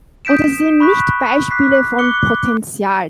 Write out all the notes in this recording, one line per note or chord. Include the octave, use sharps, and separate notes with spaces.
D#6 G6 B6 D7 E7
B5 C#6 F#6 B6
D6 F#6 B6 C7
D6 F#6 C#7 G7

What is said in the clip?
und das sind nicht Beispiele von Potenzial.